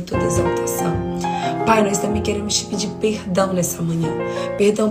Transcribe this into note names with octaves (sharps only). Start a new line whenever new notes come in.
A#2 F3 C5
A#4
C3 F3 G5
G#5
G5
C3 E3 F5
G#4
G4
G#4
A#2 F3
C3 F3 G#4
C3 F3
A#2 F3 A#4
C5
C#5